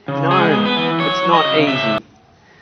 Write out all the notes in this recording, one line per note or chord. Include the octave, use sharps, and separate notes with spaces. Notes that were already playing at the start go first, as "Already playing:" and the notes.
C#3
G#3 G#4
B3
B4
E3
F#3 C#5
F#3
D#5
C#3
C#3 E5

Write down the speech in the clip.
No, it's not easy.